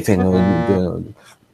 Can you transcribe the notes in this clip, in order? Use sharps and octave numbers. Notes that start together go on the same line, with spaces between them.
B3
A2
A#2